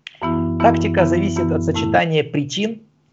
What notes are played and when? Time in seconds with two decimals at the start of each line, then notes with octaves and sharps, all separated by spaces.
0.22 F#2 E3 B3 E4
0.60 F#2 E3 B3 E4
0.98 F#2 E3 B3 E4
1.36 F#2 E3 B3 E4
1.74 A2 A3 E4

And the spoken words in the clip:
Тактика зависит от сочетания причин